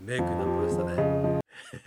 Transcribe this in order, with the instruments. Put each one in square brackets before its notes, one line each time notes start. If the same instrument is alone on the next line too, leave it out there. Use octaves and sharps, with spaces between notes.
[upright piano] F2 [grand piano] F4
[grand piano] G4
[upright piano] F3
[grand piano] G#4
[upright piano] F2
[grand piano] C5
[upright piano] C#3 [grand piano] D#5
[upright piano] F3 [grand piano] D#5